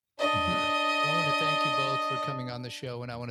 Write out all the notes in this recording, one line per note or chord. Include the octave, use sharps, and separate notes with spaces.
D4 D#5